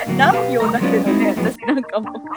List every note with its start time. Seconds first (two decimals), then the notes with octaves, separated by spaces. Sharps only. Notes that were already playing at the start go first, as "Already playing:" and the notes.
0.07 A2 D3 F#3 A#3
0.33 B2 G4 B4 F5
0.60 C#2 G2 A3 A#4 A#5
0.81 F#3 G#3 B3 C#4 D4 F4
1.06 G#3 C4 D#4 E4 F#4
1.36 F2 A2 F#3 G#3 B3